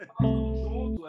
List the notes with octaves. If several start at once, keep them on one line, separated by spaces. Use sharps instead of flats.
C2 C3 A3